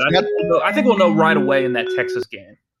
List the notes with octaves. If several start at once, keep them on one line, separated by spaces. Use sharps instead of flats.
G#4
D#5
G#3
G#3
F#4
F#4
F#4